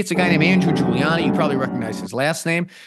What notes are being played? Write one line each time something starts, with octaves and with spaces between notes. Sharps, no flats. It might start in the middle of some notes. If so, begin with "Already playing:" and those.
F#1 F#2 D3 G3 A4
F#4
G4
E2 D3 F#3 G4
F#4
B4
A1 G2 F#3 A4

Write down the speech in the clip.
It's a guy named Andrew Giuliani. You probably recognize his last name.